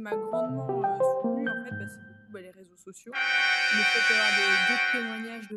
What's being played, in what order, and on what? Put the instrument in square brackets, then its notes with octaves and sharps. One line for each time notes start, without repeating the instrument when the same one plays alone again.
[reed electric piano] A4
E5
C3
G4
G5
C5
A#3
G6
G#2
[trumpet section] C4 C#4 F#4 F#5 G5